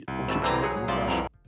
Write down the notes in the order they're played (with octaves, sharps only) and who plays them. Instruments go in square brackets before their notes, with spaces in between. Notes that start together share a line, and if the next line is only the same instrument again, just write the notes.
[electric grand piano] C2
[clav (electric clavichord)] G#1 A5 [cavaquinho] C#5 E5 B5
[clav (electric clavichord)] D3 E3 C4 [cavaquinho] B4 A#5 C6
[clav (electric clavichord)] F#3 G#4 F#5
[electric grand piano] C2 [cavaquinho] F4 C5 D5
[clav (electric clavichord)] F2 E3 [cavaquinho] A#4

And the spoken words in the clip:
určite Lukáš